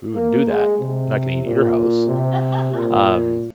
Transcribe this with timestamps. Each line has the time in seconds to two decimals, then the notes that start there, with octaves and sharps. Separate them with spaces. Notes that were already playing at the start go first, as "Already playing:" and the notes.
0.15 A#3
0.47 G#3
0.79 C3
1.43 A#2
2.07 C3
2.72 A#2